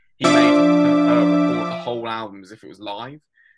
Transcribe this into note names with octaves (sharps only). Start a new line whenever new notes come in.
F3 D4 E5 D6